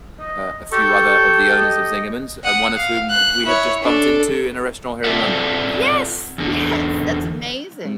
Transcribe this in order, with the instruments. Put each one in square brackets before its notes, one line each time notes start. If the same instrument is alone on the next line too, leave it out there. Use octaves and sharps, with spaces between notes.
[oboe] D#5
[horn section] G4 A4 [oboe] C#6
[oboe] D#5
[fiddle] F#5 D#6
F5
F#6
E4 C#5
D4 A4
[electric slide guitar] C4 F4 A4 D5 E5 F#5
E2 D3